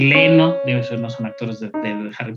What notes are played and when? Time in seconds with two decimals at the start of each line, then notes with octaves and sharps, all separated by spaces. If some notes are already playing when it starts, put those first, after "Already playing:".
0.14 C#4
1.74 D#4